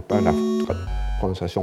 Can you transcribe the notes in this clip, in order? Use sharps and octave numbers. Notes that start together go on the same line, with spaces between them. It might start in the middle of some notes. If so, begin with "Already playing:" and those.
A3 F#4
F2
G1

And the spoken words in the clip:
pas la prononciation